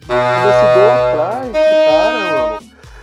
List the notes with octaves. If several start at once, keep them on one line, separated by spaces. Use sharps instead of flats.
B2
D#4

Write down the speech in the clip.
começam a idolatrar esse cara, mano.